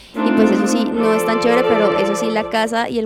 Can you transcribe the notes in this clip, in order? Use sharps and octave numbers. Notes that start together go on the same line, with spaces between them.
A3 C4 D4 D#4 F4
F3 A4 D5